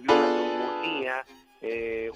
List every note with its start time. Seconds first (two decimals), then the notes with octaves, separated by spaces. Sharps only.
0.08 B3 D4 F4 G#4 A4 B4